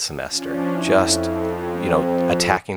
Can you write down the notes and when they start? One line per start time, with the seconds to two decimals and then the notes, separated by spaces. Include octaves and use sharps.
0.27 F3 C#4 D4
0.76 F2 E4
1.75 C4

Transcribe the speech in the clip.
semester, just, you know, attacking